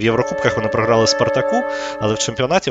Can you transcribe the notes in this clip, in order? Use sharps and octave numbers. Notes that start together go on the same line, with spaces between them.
D4 G#4 A4 C#5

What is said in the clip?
Єврокубках, вони програли Спартаку, але в чемпіонаті